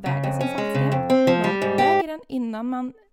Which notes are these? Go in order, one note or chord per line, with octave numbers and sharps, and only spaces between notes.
C#3
F2
C#4
G#3
C#3
F2
C4
F3
G3
G#2
G4